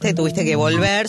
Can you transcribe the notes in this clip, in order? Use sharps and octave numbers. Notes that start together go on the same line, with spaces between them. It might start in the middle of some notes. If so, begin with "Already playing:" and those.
E3 F#3 A#4
F4 E5
A3
A#2
G#2 E3 D#4 C6 D6